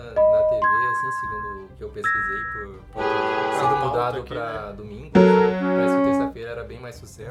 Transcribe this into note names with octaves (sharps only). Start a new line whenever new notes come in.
D#5 B5
C6 G#6
E6 G#6 A#6
A2 G4 G#4 B4
G#5 D6
F#3 A4 A#4
C#4